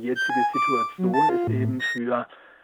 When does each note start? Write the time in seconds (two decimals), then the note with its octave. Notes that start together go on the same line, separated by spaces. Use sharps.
0.15 G6
0.30 G#5
0.53 D6
0.98 F#3
1.14 A5
1.29 F4
1.47 A2
1.80 A#6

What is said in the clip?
jetzige Situation ist eben für